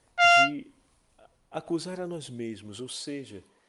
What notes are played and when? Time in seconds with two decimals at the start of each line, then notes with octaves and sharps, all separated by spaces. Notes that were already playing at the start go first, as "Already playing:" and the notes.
0.19 F5